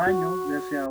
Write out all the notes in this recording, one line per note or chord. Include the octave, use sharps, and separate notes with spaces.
F#4